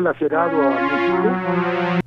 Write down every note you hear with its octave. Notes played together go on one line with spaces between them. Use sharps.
C#4
F4
F#3
F3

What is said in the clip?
lacerado a México.